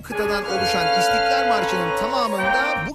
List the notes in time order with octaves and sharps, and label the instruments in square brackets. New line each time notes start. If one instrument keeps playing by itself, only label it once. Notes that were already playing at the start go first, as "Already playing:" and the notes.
[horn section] G#3 G#5 [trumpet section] C#4 D4 D5 [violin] G#4
[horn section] C#4 A4 B4 [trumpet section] F5 [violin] F6
[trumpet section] C4 [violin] C#5 A#5
[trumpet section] A#3 [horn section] C4 G5